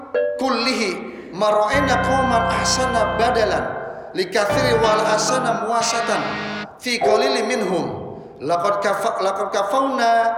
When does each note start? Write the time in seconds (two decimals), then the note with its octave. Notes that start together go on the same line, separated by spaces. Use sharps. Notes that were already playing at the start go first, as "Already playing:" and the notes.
0.14 B4 D5
1.73 B1 F#2 C5
4.50 A#1 G2 B2 D3 D#3 D4 G4 D5
4.84 D#3 G3 C#4 E4 G4
5.29 D#6
5.81 D#3 G#3
7.01 G4 G#4 C5 E5 F5 G5